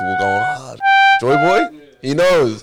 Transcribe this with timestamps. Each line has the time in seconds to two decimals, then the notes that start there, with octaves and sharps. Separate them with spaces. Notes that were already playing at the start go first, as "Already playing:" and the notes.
Already playing: F#5
0.83 G5
1.30 F5